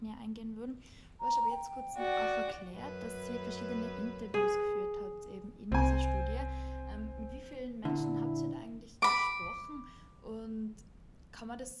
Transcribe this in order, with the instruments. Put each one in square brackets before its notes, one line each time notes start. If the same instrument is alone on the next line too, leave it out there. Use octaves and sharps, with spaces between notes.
[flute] A#5
G5
[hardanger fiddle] F#4 D5
[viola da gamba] F#2 B4
[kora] G#4
[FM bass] C2 [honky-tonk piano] C4 G#5
[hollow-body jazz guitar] A#2 D3 [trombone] E4
[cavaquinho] B5 D6